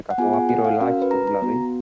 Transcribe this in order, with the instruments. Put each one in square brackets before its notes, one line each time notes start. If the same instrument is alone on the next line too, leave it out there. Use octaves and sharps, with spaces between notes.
[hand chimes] F#5
B3 F4 G#4 G#5
G#5
F#5
F5
C#4 F#4 A#4
B4
A#5
A#5
B3 F#4